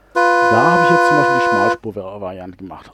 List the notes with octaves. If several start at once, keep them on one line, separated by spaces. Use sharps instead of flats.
F4 B4